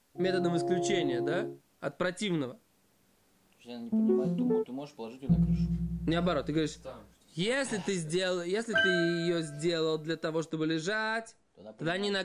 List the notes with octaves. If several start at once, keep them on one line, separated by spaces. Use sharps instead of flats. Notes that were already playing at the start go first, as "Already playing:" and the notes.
C#3 F4
A3
F#4
F3
B3
A4
B1 E3 F3
E5 G6 F#7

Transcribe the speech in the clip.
методом исключения, да, от противного. если она не принимает туму, ты можешь положить ее на крышу. Наоборот, ты говоришь, Там. если ты сделал, если ты ее сделал для того, чтобы лежать, Тогда Тогда не на